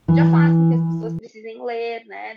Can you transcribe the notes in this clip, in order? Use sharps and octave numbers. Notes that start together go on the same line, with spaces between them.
E3